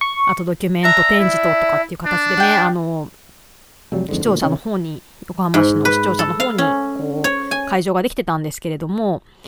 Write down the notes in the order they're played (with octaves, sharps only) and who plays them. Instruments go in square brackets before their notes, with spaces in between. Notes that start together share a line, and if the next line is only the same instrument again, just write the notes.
[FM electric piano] C#6
[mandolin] D4 E5 [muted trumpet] A#5
[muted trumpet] E4
D4
[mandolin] F#5 G5
[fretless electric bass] F1 F2 F#3 G3
F2 G#2 D3
D2 A#2
C3 D#3 C#4
[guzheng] G#2
B4
A4
F5
C#4
C#5
G#5